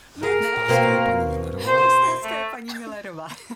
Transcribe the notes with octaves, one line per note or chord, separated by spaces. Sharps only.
G#4 A#4
B2 A#3 C4
C5
A3